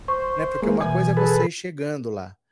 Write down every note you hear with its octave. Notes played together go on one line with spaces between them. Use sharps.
C5 C#6
G#3 A#3
B2 E3 G#5
G#4 A4 B4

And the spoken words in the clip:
né? Porque uma coisa é você chegando lá.